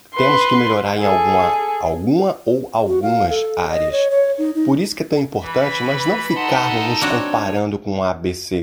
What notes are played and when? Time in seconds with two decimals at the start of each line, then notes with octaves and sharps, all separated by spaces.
0.14 B4 C6
0.99 G#4 A4
2.87 F#4
3.03 F5
3.30 A4
3.69 D#5
3.92 C#5
4.11 C#5
4.38 D#4
4.55 D#4
5.41 E3 B4 B5
6.35 D#4 A4 F#5 A5 C6
7.01 C4 D4 F#4 C#5